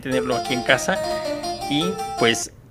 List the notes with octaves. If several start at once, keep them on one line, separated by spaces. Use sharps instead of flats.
A4
F4
G4
F4
D#4
D#4
F4
D#4
D4
F4
G4
A4
G4
F4